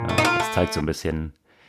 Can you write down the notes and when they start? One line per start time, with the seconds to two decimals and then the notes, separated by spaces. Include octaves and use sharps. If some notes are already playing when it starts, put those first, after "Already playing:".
Already playing: A#2
0.09 A3
0.18 D#4
0.25 F4
0.40 A3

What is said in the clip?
Ja, das zeigt so ein bisschen